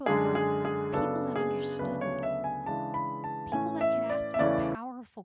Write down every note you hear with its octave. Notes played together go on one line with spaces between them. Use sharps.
F#2 D3 G#3 D4 G#4
G#4
G#4
F#2 C#3 F#3 B3 D4 A4
G#4
D2 C#3 F#3 B3 D4 B4
C#5
E5
G#5
C#3 E3 G#3 D4 A5
B5
A5
A2 E3 A3 C#4 G#5
E5
D5
E5
E2 C#3 E3 A3 C#4 D5